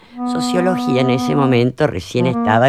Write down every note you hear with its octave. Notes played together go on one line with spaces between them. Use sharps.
B3
F3
A#3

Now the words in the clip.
Sociología en ese momento recién estaba